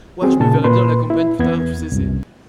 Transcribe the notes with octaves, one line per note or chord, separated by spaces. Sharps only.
F#3 C4 G#4
A#2 C#3 A5
A#2 B4 C6
E4
E2 B3 G#6
C2 F#2